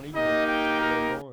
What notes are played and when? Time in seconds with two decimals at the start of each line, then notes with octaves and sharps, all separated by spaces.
0.14 A#3 D#4 G4 D#5
0.47 G5
0.80 A#4